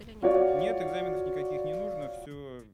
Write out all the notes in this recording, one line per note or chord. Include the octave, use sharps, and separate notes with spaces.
F4 F#4 C#5 D5